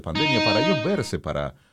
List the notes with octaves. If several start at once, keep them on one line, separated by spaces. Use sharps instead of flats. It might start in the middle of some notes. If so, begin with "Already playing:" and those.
D#4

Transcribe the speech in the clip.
pandemia para ellos verse, para,